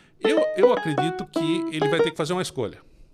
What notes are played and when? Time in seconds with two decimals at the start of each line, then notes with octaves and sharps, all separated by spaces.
0.24 A4
0.37 D#5
0.63 B4
0.77 G#4
0.98 F#4
1.36 E4
1.81 G#4
1.99 A#4